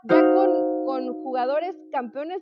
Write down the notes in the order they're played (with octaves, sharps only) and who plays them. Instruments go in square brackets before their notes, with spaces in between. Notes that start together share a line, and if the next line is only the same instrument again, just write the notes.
[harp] D#4 F#4 C5 F5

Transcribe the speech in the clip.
ya con, con jugadores campeones